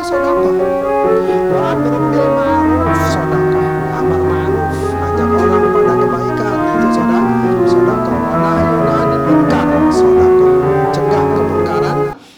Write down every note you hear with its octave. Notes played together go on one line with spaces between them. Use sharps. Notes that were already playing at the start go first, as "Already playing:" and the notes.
Already playing: F4
C#4
F#3 F#4
C#4 G4
C#4 G#4
F#3 A4
G#4
F#3
F#4
C#3
E4
C#3 D4
C#3 D#4
D4
C#4 D#4
F2 D#4
F2
E4
D#3
F2 F#4
D#3
D#3
C3
F2
D#3
F2 G4
C3
G#4
F2
A#3
F#3
F#3
B2
B2
D#4
D#4 F4
F4
A#3
F4
A#3
F4
B2 G4
F#3
F4
B2
A3 E4
E2
E3
E2
C#3
C#3
E3 D#4
D4
E2
D4
E2
D#4
A3 F#4
E2
C#3
D3 G4
D3 A4
G#4
F#2
A3
F3
D3